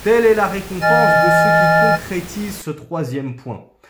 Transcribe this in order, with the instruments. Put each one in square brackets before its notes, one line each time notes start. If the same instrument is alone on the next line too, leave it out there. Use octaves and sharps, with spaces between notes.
[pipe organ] E3 D#5 G#5 F6 A6